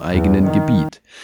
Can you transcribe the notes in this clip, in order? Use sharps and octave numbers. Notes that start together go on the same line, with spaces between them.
E2
D#3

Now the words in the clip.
eigenen Gebiet,